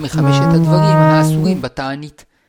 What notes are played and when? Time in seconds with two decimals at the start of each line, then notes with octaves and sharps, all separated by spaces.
0.12 D#3
0.23 C#3 C#4
0.44 E3
0.65 D#3 D#4
1.45 F#3